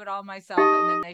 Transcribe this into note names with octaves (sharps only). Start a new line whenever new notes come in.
D#4 G4 D#5